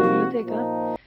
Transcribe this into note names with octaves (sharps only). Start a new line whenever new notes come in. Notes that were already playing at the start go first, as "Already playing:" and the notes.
Already playing: C3 F3 A#3 D#4 F#4
A#2 F3 A#3 D#4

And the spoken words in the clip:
biblioteca.